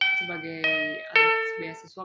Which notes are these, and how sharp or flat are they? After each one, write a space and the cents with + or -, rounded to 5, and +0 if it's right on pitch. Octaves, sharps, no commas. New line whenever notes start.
G5 -35
D#5 +30
A4 +25